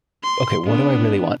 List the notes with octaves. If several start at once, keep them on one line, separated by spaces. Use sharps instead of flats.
C6
B3 D4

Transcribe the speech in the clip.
okay, what do I really want?